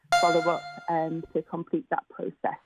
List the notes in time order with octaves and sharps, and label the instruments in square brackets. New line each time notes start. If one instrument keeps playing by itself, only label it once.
[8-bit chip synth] F5